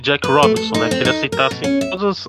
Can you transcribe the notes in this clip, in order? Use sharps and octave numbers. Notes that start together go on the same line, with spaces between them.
B4
A3
A4
D#4
C4
D#4
A#4
B2
C#4
E5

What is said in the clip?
Jack Robinson, né? Que ele aceitasse todas